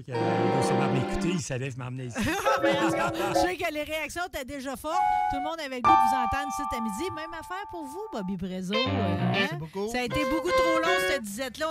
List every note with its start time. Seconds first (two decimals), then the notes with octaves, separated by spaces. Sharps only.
0.15 E3 F#3 G3 C4 D4 F4 A#4
2.45 G#4 C5 C#5 F5 E6
2.62 E4 G#4 C#5 F5
2.79 E4 F#4 A5 C#6
2.92 B4 D5 E5 F5 G5 A5
3.19 F4 F#4 B4 D5 A#5 B5
3.34 E4 A#4 C#5 F5 F#5 G#5
4.93 F#5 G#5
5.84 G5 A5 D6
8.74 C5
8.86 G2
9.19 B1
9.34 G3
10.11 C5
10.48 C5
10.84 F#4 C#5